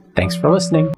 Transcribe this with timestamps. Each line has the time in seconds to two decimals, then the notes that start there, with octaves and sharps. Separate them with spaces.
0.23 F3
0.48 F3
0.74 E3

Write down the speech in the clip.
Thanks for listening.